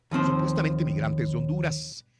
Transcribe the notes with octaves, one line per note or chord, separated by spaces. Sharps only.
D#2 F3 C4 C5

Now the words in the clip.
supuestamente migrantes de Honduras.